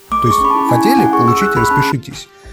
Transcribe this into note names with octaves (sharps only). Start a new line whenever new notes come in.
A3 D6
G#4 C#6
C#4 B5
E4 A5
E4 G#5
C#4 G#5
A3 F#5
G#4 C#6
G#4 E6
G#4 F#6
G#4 B5
B5
C#4 A5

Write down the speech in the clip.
То есть хотели, получите, распишитесь.